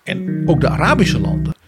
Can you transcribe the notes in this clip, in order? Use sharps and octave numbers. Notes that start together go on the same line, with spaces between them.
F#3
D#3
C2
C3
F#3
D#3
C2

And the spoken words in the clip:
En ook de Arabische landen.